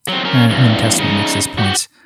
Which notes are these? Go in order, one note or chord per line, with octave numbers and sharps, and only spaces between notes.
F#3 C4
C#4 A#4
E2 G2
C#3 D#4
F#4 G4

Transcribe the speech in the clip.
Uh, the New Testament makes this point